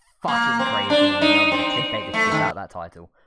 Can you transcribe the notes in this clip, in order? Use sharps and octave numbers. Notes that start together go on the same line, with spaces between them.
A#3
C4
D4
D#4
C4
A3
D#3